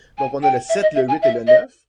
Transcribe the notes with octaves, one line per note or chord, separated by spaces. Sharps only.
G#5
G5
E5
D#5
E5
G#5
E5
D#5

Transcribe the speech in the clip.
Donc, on a le 7, le 8 et le 9.